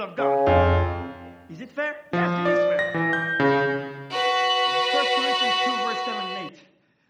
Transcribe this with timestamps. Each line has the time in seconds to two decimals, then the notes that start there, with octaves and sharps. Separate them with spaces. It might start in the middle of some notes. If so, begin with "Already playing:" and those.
0.19 C#3
0.46 F2
2.13 F3
2.45 D5
2.79 A#6
2.94 E3
3.13 G6
3.40 C#3
4.10 F#4 B4